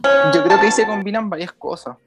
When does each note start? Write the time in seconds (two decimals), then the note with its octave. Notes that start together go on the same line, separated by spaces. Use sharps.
0.04 C#4
0.50 B2 A5